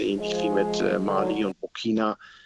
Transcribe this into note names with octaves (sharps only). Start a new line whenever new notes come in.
F3 G#3
D3 F#3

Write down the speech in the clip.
ähnlich wie mit äh, Mali und Burkina.